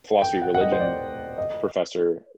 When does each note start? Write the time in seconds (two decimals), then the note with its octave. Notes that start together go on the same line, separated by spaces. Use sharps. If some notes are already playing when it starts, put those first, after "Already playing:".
0.22 G5
0.42 F#5
0.55 F#5
0.61 D#5
0.72 C5
0.80 D5
1.38 D#5